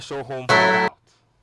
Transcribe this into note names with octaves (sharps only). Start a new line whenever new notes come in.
F#3 A3 E4